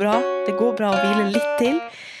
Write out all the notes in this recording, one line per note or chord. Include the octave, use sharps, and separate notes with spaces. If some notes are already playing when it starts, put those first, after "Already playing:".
C#4 F#4
C#4 F4
D4
A#3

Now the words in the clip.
bra, det går bra å hvile litt til,